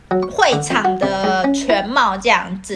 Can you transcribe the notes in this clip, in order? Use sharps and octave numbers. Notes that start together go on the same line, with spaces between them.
F#3
C#6
D3
F2
F#4
C3
G#2
C#4
E4